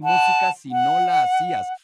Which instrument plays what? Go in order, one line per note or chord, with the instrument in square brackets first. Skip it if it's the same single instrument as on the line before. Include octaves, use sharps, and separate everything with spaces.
[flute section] F#5 A5
F#5